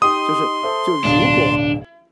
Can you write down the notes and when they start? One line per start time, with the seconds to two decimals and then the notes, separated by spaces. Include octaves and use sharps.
0.02 D#4 G4 D#5 C6 D#6
0.63 A4 C5 E5
1.04 D1 B1 D4 F5